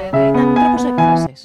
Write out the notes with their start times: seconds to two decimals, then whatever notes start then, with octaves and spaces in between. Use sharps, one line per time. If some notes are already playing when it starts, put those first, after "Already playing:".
0.13 C#3 E5
0.34 B3
0.56 B3 G#5
0.76 B3
0.98 E3 G#5